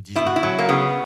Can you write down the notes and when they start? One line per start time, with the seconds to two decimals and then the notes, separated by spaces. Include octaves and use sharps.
0.15 B2 E4
0.26 F#4
0.36 E4
0.43 F#3
0.58 A#3
0.69 C#3 B3